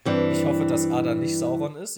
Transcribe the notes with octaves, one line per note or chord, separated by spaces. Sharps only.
G2 E3 C4 D4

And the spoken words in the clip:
Ich hoffe, dass Ada nicht Sauron ist.